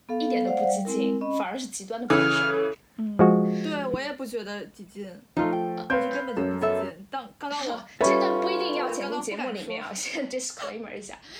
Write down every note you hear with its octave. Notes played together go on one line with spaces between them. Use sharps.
B3 A4 F5
C5 D5 F5 F#5
G3
G#3 C4 E4 A#4
C#4 D#5 B5
C#3 E3 A4 F6
F3 G#3 F#4
F3 A3 D#4 F4
G5
C4 B4 C#5 F5 G6
F#2 A4
B3 A4 E5
G3 C#4 F4 A4 B4 E5 B5 C#6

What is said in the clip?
一点都不激进，反而是极端的保守。嗯，对我也不觉得激进，我就根本就不激进。当刚刚我 这段不一定要剪进节目里面啊，先 disclaimer 一下，